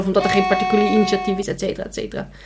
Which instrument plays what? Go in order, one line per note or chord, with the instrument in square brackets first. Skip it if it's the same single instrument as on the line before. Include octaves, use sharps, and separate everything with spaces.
[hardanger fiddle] F#4